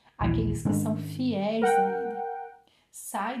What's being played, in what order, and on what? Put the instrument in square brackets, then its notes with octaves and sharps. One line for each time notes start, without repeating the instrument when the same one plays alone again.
[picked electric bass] A#1 D#2 E3
[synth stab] G#2 [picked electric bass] D#3 C#4 D4
[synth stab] A#4 F#5 G5